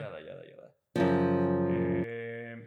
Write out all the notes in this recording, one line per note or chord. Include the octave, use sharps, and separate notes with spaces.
F#2 C#3 F3